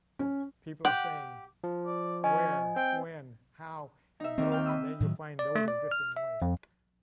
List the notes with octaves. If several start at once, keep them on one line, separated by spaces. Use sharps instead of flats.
C#4
G4 F#5 G5
F3
D5
C#4 D#5 G#5
C4 G5
D#4 E5
D#2 D#3 C4
F5 G5
B5 D#6 E6
A2 D#3 F#3
D5
A3
D5
F6
E5
F2